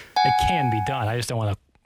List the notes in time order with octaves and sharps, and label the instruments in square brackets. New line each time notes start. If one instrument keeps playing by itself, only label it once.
[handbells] F#5 G#5